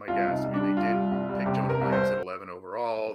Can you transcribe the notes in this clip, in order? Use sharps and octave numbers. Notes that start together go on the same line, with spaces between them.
C2 F4
C3
D#4
G3
D4
G3
C2 F4
G3
C2
G3
C3 G4
C3
A#4
C2
C5